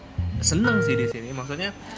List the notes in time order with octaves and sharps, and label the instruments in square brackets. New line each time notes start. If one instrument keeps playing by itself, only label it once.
[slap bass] F2
E2 A#2 G#3
[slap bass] A2 D#3 [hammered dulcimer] A#4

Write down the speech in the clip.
seneng sih di sini maksudnya